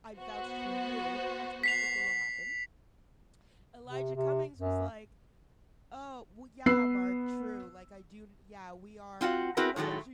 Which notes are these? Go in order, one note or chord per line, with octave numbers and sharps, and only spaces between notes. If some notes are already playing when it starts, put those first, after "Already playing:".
B3 F#4 C5
B6 C7 F7
C3
C3
F#2
B3 B4 E6 C7
C4 F4 F#4 F#5
C4 E4 F#4 G#4 A#4 B4
A2 D#3 F#3 G#3 A3